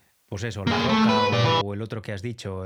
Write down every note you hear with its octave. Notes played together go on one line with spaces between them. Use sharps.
A#3 G#4
A3
B4
A#2 D5
E4 B4